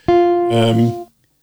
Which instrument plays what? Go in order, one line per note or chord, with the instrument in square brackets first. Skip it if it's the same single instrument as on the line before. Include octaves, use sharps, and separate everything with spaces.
[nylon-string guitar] F4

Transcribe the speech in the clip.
Um,